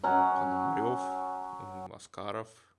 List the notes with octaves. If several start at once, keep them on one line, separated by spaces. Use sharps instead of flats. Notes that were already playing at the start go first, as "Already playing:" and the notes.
F#3 C#4 F#5